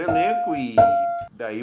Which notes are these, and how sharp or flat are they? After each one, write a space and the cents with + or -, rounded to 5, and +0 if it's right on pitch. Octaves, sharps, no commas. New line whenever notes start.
F5 +10
F5 -25